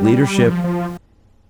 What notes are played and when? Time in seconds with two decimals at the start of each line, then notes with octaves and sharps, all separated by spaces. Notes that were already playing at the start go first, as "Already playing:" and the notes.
Already playing: G3
0.44 F3
0.64 F3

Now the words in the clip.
leadership